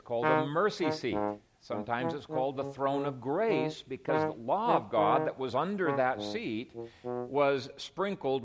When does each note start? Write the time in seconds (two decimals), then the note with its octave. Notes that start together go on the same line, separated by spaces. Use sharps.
0.23 D#3
0.82 D#3
1.12 G#2
1.71 G#2
2.01 E3
2.30 D#3
2.60 C#3
2.89 C#3
3.49 D#3
4.08 D#3
4.67 E3
4.97 D#3
5.85 C#3
6.15 G#2
6.75 A#2
7.05 B2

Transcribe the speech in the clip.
called a mercy seat. Sometimes it's called the throne of grace because the law of God that was under that seat was sprinkled